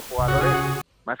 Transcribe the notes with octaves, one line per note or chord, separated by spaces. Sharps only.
C3
C#3 F#4
G#4
F#4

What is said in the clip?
jugadores más